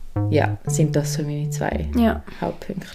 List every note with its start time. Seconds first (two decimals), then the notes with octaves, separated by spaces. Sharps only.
0.16 G#2
0.67 D3
1.72 D2